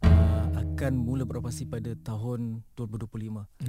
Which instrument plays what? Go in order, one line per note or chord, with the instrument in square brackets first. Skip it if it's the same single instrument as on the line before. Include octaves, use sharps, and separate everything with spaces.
[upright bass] E2 D#3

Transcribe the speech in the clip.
uh, akan mula beroperasi pada tahun 2025.